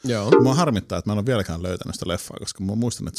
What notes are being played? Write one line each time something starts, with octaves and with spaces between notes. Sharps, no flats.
D4 F4 G4 G#4 A#4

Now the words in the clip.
Joo. Ja mua harmittaa, että mä en ole vieläkään löytänyt sitä leffaa, koska mä muistan, että